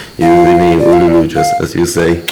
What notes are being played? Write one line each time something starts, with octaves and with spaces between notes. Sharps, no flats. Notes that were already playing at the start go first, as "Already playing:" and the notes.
F5
D5
F5
D5
F5